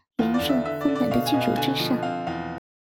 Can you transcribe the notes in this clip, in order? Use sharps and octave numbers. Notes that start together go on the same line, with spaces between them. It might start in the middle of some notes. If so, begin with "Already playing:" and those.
E2 F4
D5
D3
E5
D3 E5
D5
D3
D5
B2 F5
G#5
B2
F5
D3 G#5
F3
C4 F5
E2 F5